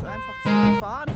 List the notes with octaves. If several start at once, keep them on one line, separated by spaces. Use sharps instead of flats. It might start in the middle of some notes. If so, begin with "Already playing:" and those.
C5
G#3 A#4